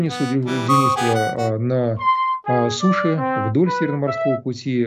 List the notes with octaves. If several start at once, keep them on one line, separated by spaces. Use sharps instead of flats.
B3
E3 G3
C4 C#6 D#6
B3 G4 G#4
F#5
F#4
C6
G#4
D5
C4
B4
E5